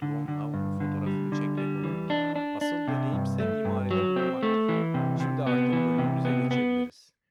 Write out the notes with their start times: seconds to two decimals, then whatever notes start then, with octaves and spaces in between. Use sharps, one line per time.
0.02 D3
0.28 D3
0.54 G2
0.80 D3
1.06 G3
1.32 D3
1.58 G3
1.83 E3
2.10 D4
2.36 D4
2.61 D4
2.88 C3
3.13 G2
3.40 A3
3.65 G2
3.91 F#3
4.16 C4
4.43 A3
4.69 E3
4.94 C3
5.20 C3
5.47 B3
5.73 E3
5.98 C3
6.25 B3
6.51 B3